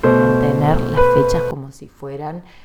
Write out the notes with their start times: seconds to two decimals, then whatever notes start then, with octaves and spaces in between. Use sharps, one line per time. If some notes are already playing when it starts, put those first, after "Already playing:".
0.03 B2 A3 C5
0.97 B4